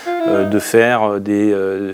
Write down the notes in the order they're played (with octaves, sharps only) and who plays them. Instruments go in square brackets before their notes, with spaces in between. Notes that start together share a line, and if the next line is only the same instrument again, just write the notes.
[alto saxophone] F4
E4
D#4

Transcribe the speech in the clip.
euh, de faire des,